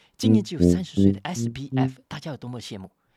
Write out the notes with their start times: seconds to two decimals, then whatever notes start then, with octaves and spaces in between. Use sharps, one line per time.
0.23 A2
0.60 F2
0.97 G2
1.36 A#2
1.73 C3